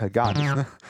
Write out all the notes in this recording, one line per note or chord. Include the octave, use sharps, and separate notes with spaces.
G#2
D3
C#3